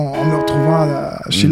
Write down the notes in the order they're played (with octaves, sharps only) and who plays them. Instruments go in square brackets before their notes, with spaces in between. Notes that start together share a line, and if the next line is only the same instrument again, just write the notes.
[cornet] G#3 [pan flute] E4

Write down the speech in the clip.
en me retrouvant la- chez Mm.